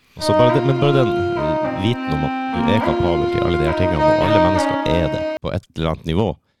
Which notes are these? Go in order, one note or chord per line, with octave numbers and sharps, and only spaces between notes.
D#4
F4
F4
D#4
C4
C4
A#3
F4
D#4
D#4
D#4
C#4
D#4